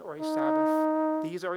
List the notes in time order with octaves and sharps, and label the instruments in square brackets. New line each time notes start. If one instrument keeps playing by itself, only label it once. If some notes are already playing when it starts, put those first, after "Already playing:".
[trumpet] D#4